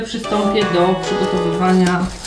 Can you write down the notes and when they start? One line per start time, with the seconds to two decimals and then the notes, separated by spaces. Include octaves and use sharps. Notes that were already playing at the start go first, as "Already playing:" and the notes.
0.24 D4 E4 G4 D5
0.61 E3 F#4
1.03 D#3 D4 G#4 B4